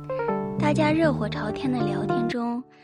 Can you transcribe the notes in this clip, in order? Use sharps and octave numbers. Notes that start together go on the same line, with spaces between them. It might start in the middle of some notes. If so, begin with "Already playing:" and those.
C5
A#4
G3 A4
C2
C2
C2
D#2
D#2
D#3
D4
G2 G4
D3
D3 F4
G3
D#3 F4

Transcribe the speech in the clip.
大家热火朝天的聊天中，